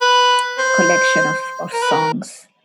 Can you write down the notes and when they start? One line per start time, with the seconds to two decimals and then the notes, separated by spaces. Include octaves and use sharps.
0.01 B4
0.59 C5
1.73 A#4
1.82 B4
1.92 A#4